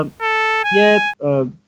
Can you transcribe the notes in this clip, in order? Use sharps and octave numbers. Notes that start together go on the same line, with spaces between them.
A4
G#5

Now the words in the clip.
یه